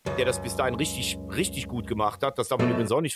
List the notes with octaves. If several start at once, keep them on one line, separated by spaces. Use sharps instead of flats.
C#2 F#2
F#2 B2 A3